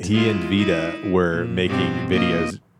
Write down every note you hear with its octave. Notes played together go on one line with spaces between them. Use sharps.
G#3 E4 F4
D#4 E4
A#2
G2 B2 C4
F3 A#3 D#5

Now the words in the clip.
And, he and Vida were making videos